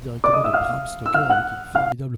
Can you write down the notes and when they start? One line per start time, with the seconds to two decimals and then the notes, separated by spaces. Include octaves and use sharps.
0.24 D5 D6
0.33 D#5 D#6
0.44 E5 E6
0.53 F5 F6
1.06 E6
1.14 F5 F6
1.30 F#5 F#6
1.75 F5 F6